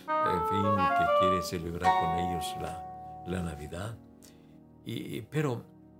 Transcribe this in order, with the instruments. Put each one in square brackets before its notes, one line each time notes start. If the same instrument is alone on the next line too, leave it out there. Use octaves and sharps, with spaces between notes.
[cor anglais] D#4
A4
C#5
C#4
F5
D5
[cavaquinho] F#4 C#5 A#5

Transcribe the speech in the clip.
en fin, que quieres celebrar con ellos la, Navidad. Y, pero